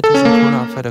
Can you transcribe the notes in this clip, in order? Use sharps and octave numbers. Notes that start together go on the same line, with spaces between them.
A4
C#4
A#3